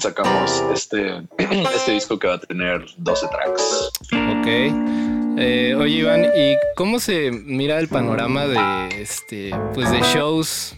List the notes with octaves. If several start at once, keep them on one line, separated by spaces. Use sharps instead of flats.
E2 C3 E3 A#4 D5 A#5
C4
G#4 C#5 D#5 E5 B5 C6
A5
F#4 G#4 A#4 C#5 F#5
E4 A4 D5 G#5 B5
G4 A#4 B4 C#5
A#3 D4 A#4
D5
A#2 C#3 G3
G5 G#5 B5 E6 F6 D7
C7
G#1 A3
E1 A1 F3 D6 G#6
B3 E4 D#6 G6 B6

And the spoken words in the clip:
sacamos este, este disco que va a tener 12 tracks. Ok. Eh, oye, Iván, ¿y cómo se mira el panorama de este, pues de shows